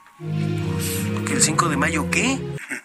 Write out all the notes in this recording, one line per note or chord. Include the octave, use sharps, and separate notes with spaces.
G#2 D#3 F4
F#2 D#3 A#4
G#2 F3 A#4
D#2 C#3 F3 B4
F2 F3
D#2 C#3 F3 G#4